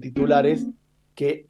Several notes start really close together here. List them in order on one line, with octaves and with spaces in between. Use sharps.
C#4 C4 A#3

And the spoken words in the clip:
titulares que